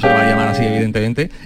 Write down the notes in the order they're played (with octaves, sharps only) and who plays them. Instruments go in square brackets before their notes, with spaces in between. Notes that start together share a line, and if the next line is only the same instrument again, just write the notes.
[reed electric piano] G3 C#4 G#4 C#5 F5 [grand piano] G4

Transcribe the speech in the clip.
se le va a llamar así evidentemente,